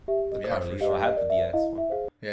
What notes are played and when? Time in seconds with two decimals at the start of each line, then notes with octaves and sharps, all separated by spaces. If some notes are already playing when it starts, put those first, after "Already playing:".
0.08 G4 E5
0.32 D#5
0.44 C5
0.81 G4 D#5 F5
1.04 D#5 F5
1.17 A#4 D5
1.30 E5
1.53 E4 D#5 F5
1.78 E5
1.90 G#4 C5 F5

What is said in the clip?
The Yeah, Carlito. sure. I had the DX one yeah.